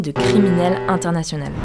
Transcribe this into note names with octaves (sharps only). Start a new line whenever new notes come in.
B2 G3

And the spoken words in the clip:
de criminel international.